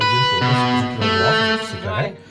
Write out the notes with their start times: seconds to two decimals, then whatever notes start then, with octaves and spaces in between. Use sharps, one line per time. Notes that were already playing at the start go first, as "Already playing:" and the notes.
0.01 B4
0.41 B2
1.02 A3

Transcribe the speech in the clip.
ils viennent pas. C'est pas ça qu'ils veulent voir. C'est ça.